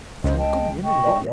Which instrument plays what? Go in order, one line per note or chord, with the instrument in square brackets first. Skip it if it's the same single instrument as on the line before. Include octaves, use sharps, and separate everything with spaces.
[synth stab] C#2 [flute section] C5 D#5
[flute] D#5 [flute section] G5 A5
[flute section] D#5 C#6 [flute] G5